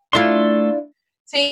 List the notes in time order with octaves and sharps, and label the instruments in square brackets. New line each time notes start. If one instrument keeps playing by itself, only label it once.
[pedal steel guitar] A3 A4 C6 [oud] D4 E4 F4